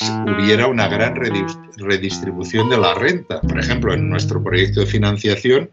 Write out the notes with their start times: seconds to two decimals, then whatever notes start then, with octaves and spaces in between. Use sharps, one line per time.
0.01 A2
0.27 G#3
0.79 E2
1.31 E3
2.11 F2
2.59 A#4 A#5 B5
3.43 C#2 E3 B3 C#4
3.91 G#2 D3 D#3
4.50 G#1 G#2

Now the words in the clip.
hubiera una gran redistribución de la renta. Por ejemplo, en nuestro proyecto de financiación,